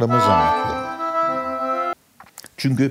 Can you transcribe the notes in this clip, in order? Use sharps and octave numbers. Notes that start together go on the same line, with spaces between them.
B3 E5
D4 B5
A5
A4 G5
C4
C4
E4
E4 E5
E4 E5
C4
C4
C4 E5
F4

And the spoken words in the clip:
namaz anlatıyorum. Çünkü